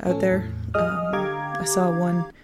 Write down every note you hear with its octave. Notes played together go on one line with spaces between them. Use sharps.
A2 F3 C#4 A4
E2 A2
G3 F4 G#4 D#5 D#6 F6
D3 G4 F5 A#5 D6 G#6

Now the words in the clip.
out there. Um, I saw one